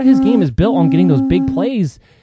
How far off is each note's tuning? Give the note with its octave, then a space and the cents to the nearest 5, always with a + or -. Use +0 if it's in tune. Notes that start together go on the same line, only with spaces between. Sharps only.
C4 +30
C4 +40